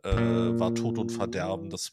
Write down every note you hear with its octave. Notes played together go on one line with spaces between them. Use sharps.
A2
A#2
E3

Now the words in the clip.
äh, war Tod und Verderben, das